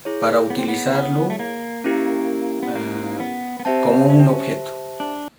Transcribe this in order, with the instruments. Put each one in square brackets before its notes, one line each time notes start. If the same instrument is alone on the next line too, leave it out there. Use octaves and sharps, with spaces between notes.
[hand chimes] E4 G#4 C#5
[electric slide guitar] B3
C4
B3
B3
A3
A#3
[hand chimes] C#4 E4 G4 A#4
[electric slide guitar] B3
A#3
B3
B3
[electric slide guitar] C4 [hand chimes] G4 C5 E5 A5
[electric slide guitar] C#4
C4
C#4
D4